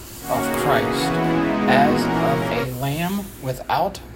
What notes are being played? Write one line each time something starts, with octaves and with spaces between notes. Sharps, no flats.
D#3 A#3 C#4 F#4
B2 A#3 C#4 G#4
C#3 E3 B3 F#4
C#3 E3 G#3 B3 E4
B2 G#3 B3 D#4
A#2 G#3 B3 F#4
E3 A#3 C#4 A#4
A#2 A#3 C#4